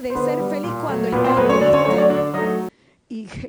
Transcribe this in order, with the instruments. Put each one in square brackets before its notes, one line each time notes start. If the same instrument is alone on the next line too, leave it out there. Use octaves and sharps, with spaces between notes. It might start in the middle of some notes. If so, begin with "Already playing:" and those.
[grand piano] C5
D3 B3 B4
G3
A#2
F#3 A3
A#2 B3 B4
C4 C5
F#3 B3 B4
A3
C#4 C#5
D3 D4 D5
C#4 C#5
F#3 A3 C#4 C#5
D4 D5
D3 D4 D5
F#3 D#4 D#5
A3